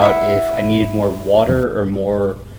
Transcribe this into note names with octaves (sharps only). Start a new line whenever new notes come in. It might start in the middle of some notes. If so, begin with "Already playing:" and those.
E4 E5 F#5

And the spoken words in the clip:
out if I needed more water or more